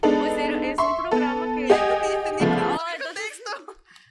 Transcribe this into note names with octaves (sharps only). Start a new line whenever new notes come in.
G#3 B3 D4 D#4 A4
E5 C6 C#6
B3 A4
G4 G#4 D#5 F#5 G#5
C2 C#3 F3 A3 B3